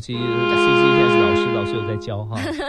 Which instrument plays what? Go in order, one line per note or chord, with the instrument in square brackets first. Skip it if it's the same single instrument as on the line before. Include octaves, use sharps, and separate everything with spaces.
[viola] G#3 F4